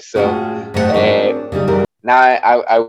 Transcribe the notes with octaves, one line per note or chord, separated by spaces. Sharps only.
A2 G#3 C#4 F4 F#4 G#4
G#2 D#3 A3 A#4 F#5
C4 D4 F#4 G#4 A#4 C#5
C#3 G3 D#4 G#4
E3 G3 F#4 A#4